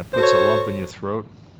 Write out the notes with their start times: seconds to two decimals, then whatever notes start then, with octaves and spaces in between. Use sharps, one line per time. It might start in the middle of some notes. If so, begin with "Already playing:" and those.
0.13 C5
0.16 F#4
0.19 A4
0.23 C#5